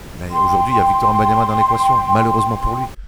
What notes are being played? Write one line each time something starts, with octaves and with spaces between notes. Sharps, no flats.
G5 C6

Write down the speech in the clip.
Mais aujourd'hui, il y a Victor Mbanyama dans l'équation, malheureusement pour lui.